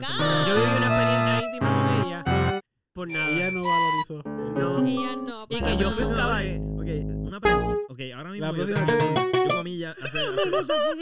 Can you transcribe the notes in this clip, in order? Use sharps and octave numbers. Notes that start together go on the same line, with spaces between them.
D#3 F3 D5
A#2 A5 D#6
E5
G#2 C3 C#4
F2 C3 G3 F#5
D7
B5
D2
A4
C#3
C4
D6
C#2
G#1
A#1 G#4
D#3
A#3
D#3
F#4
F#4
D5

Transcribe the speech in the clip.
sea, Yo viví una experiencia íntima con ella por nada. Ella no valorizó eso. No. Ella no. Y que yo fui un caballo. Ok, una pregunta. Ok, ahora mismo La yo, próxima te yo, burla. yo comí ya hace,